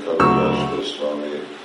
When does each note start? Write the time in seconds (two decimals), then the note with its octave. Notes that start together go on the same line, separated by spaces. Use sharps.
0.19 D2 C#3 F#3 C#6 E6